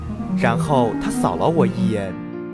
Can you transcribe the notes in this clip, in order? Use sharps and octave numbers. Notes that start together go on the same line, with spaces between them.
G#3
A#3
F#3
F#3
E3
B3
C#4
B3
A#3
F#3
F#3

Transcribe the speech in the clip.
然后他扫了我一眼，